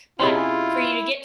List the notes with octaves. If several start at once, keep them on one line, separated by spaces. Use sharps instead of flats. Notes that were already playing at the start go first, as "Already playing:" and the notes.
C3 C#4 E4 F4 G4 G#4 D#5 C6